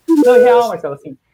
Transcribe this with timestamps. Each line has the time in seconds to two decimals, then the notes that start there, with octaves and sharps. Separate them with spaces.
0.08 E4
0.16 D4
0.24 B4